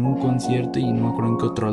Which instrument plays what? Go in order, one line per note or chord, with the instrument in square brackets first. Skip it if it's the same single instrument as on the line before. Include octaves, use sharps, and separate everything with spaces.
[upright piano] F3 A#3 C#4 F4 G#5
F#5
F3 A#3 C#4 F4 F#5
F#5
F3 G#3 C#4 F#5
A#5
F3 G#3 C#4 C#6
D#6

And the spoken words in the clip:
un concierto y no me acuerdo en qué otro